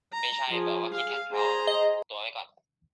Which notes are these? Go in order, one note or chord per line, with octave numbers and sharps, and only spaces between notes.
A#5
F3 G#4
F5
G#4 C5 A#5
D#5